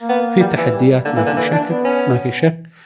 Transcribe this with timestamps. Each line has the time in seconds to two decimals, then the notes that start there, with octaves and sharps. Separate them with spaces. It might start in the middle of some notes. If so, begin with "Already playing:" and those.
Already playing: A#3
0.09 B3
0.40 G3
0.57 E3
0.73 G3
1.05 D3 A#3
1.16 E3
1.26 D3
1.37 E3
1.53 D4
1.70 B3
1.85 C#4